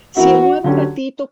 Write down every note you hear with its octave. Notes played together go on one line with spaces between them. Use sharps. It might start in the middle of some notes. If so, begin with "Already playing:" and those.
E3 A#3 E4 F#4
D3 F#3 C#4 G4